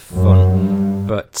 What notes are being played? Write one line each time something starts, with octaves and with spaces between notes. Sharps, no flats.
F#2
G2